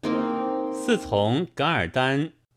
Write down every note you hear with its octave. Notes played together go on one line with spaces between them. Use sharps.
A#3 C4 D#4